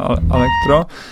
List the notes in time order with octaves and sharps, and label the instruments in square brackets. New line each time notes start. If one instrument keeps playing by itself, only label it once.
[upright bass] F#1 E2
[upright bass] E2 G#3 [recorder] A#5
[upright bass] G#3 D4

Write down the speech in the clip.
elektro